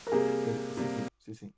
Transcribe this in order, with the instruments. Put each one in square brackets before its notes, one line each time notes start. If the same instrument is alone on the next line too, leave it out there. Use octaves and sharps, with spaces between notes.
[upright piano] A#4
[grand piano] C3 G3 A#3 [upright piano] G#4
[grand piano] C3 G3 A#3